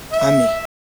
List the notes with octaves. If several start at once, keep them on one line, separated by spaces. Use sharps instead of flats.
E5